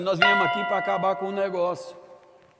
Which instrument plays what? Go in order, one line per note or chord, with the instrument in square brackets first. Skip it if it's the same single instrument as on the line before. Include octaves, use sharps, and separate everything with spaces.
[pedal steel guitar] F5 B5